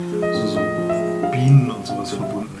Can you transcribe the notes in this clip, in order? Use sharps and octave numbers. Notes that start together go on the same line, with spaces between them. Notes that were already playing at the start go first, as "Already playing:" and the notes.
Already playing: F3
G#3
D#5
A2
A2 D#5
F3
E5
G#3
G3 F5
B2
G3
B2 F5
G3
E5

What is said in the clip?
so, so Bienen und sowas verbunden.